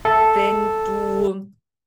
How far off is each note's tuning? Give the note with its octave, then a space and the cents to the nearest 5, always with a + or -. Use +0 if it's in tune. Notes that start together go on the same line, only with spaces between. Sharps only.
A4 +0 E5 +0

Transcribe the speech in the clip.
wenn du